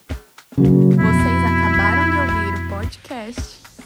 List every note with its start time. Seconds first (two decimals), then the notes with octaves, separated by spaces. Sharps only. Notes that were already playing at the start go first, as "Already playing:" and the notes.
0.58 C#3 F#3 A#3
0.99 F2 B2 E4